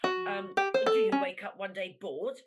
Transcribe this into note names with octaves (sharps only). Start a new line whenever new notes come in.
F#4
G4
C5
A4
C#4